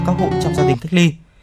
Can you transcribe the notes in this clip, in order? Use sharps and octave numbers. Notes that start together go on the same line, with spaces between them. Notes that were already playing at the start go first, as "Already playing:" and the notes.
Already playing: E2 C#3 F3
G4
F#4
F4
F#4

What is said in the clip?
các hộ trong gia đình cách ly.